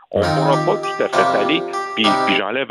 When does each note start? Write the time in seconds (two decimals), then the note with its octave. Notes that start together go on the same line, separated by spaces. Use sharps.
0.22 F2 D#3 C4 D#4 A#4
0.53 G4
0.83 G4
1.13 F2 C3 G3 A#3 C5
1.74 G4
2.04 C3 G3 C4 D#4 G4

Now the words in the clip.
On ne pourra pas tout à fait aller puis, puis j'enlève